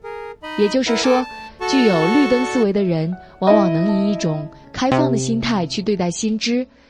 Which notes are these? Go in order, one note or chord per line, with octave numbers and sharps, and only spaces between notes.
G#4 A#4
D#4 D#5 B5
E4 A#4 B4 F#5
C4 A4 A#4 G#5 A5 D6
A5
F#4 A4 A5 C#6
E4 D#5
C3